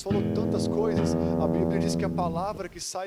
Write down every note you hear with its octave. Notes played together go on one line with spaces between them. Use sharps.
E2 G#2 B2 D#3
A1 F2 D#3